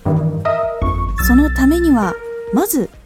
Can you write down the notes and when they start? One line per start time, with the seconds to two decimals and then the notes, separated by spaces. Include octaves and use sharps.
0.05 G2 D#3 E3
0.45 A#4 D#5 E5
0.82 G1 F2 C#6
1.18 B1 E6 A6
2.03 A#4